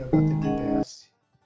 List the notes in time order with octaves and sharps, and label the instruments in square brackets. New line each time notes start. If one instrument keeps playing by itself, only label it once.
[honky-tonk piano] D#3 [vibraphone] G#3
[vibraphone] C#4 G#4 D#5 F#5